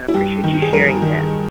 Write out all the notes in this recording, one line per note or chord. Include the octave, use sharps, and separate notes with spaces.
E4
G2 G4
D#3
G#4
G2 A#4
D#3